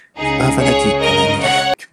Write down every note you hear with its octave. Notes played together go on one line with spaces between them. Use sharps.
C#2 C#3 D#4 G#4
G#4 C#5
A#4 D#5
C#5 F#5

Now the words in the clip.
c'est pas un fanatique quand même.